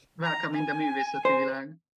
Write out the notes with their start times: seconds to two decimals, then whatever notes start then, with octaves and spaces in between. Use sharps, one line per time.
0.24 A#5
0.54 G#5
1.25 C5